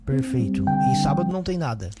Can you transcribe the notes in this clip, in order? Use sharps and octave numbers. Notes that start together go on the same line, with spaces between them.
C4
G3
D3 G5
D3